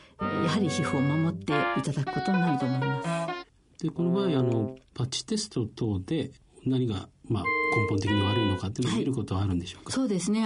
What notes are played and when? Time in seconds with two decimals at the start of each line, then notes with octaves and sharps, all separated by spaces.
0.21 G2 G3 B3 A#4 D#5
0.67 C#5
1.50 F4 D5 G#5 A#5
2.07 F#4
2.34 B4
2.47 B3
2.60 C#4
2.81 A#4
3.04 E3
3.28 F4
3.98 C3
7.45 D#4 A4 A#4 C6
8.07 A3 C4 F#4 B4